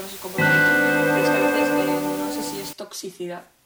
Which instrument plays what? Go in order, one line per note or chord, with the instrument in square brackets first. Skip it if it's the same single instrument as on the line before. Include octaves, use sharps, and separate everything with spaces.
[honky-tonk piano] G#1 A5 [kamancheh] B3 D4 [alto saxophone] C5 [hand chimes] F#6 B6